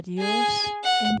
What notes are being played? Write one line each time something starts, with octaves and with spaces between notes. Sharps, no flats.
G#4 G#5
F#5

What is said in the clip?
Dios en